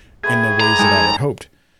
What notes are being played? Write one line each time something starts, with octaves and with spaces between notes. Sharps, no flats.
A3 G#4 B4 G5
B4 D5 A#5
G#3 D#4 A4 G5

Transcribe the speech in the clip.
in the ways that I had hoped.